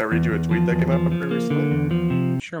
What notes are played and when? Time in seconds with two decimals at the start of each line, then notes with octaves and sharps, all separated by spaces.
0.12 E2
0.32 E2
0.51 F3
0.71 E2
0.92 F3
1.12 F3
1.31 A#3
1.50 D3
1.71 E2
1.91 F3
2.10 C3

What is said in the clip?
I read you a tweet that came out pretty recently? Sure,